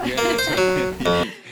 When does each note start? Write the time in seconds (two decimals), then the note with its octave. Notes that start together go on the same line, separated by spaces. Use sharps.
0.18 A#3
0.39 C5
0.57 F#3
1.06 F2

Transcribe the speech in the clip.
yeah, yeah, totally. yeah, you,